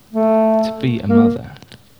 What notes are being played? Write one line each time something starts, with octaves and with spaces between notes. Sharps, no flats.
A3
A#3